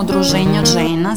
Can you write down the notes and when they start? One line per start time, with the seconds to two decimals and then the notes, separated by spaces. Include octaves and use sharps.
0.12 C#4
0.29 D#3
0.46 D#3
0.63 A#3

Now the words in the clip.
udruženja žena